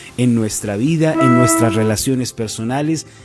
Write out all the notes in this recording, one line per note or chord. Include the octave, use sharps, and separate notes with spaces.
E4 E5
E4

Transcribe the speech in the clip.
en nuestra vida, en nuestras relaciones personales